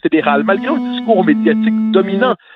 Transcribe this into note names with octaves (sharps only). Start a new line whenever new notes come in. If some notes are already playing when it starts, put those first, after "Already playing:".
A3
B3
A3
G3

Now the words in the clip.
fédérale, malgré le discours médiatique dominant